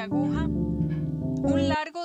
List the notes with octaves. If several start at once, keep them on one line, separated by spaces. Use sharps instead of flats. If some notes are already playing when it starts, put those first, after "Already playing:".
Already playing: G3
E1 D4
D2
F3
D#3
C3
C3
F#1 C#4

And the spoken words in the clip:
aguja, un largo